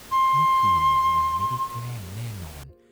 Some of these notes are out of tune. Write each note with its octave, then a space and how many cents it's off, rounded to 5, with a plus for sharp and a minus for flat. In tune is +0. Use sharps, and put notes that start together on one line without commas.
C6 +15